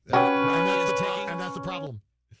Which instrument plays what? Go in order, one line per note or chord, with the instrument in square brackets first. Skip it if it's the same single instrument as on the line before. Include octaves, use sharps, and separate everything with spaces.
[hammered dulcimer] C#4 [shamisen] F#4 G4 [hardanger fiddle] B4